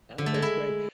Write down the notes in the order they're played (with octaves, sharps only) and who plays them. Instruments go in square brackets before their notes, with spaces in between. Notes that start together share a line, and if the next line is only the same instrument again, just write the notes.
[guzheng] D3
A3
G#3
E4